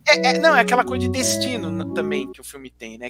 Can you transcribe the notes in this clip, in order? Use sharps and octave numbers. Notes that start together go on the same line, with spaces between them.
F#3 E4 B4 E5
F#3 C#4 G#4
F#2 F#3 B3 F#4
G#2 G#3 E4 C#5 E5
G#2 F#3 C#4 E4
G#3 C#4 F#4